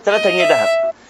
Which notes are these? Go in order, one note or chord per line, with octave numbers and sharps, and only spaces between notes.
D#5
E5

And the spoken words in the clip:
3 جنيه ذهب.